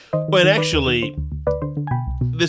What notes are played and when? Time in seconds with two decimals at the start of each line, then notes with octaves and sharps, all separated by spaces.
0.13 D#3 C5 D#5
0.28 D#3
0.44 D#3
0.57 D#3 B4 D5
0.73 D#2
0.87 D#3
1.03 D3 C5
1.18 D2
1.32 D2
1.47 D2 B4 D5
1.62 D3 C5
1.77 D3
1.87 G#5
1.91 B2 G5 B5
2.07 C2
2.21 B2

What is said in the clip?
Well, and actually, the